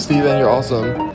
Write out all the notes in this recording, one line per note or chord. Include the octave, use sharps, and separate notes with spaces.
D3 D#4 E4 G5
G#4 C5 C#5 D#5 G5 E6
A#2
D#4 B4
D#4 G5 A#5